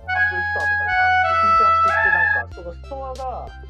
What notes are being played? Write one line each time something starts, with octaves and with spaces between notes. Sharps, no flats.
F#5
G#5
F#5
E5
G#5
A5
G#5
A5
G#5